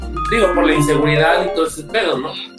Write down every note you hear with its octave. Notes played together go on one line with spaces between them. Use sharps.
D#6
G#6
F4
D4
C6
A#4
E5
D5
G#4
G5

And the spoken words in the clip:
digo, por la inseguridad y todo ese pedo, ¿no?